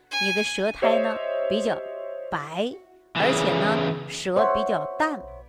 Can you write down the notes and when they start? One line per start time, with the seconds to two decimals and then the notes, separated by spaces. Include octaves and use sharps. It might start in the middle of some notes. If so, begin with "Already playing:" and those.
0.11 G#5
0.82 G4 C5 C#5 D#5 E5
3.16 C#3 E3
4.36 C5 C#5 E5 F#5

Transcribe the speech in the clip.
你的舌苔呢比较白，而且呢舌比较淡，